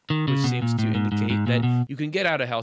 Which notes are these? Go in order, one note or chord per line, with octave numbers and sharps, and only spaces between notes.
D#3
C#3
B2
A#2
A2
G#2
G#2
G#2
A#2
B2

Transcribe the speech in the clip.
which seems to indicate that you can get out of hell.